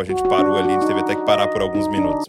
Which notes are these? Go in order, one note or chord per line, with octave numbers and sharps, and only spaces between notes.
F#4
F#4
D4
F#4
D#4
D#5
D#4
D4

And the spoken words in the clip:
A gente parou ali, a gente teve até que parar por alguns minutos.